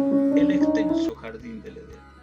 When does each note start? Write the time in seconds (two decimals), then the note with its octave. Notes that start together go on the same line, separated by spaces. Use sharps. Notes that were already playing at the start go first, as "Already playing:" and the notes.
Already playing: C#4
0.12 C#4
0.31 D4
0.61 D#4
0.90 E4